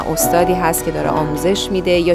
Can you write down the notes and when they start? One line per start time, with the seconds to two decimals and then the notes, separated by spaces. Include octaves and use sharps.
0.13 E5
0.20 B2 B3 D4 F#5
1.03 B2 B3 D4